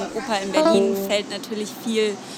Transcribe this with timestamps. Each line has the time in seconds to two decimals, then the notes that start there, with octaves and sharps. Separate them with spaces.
0.56 D#4
0.65 E4
0.74 G3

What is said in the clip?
Oper in Berlin fällt natürlich viel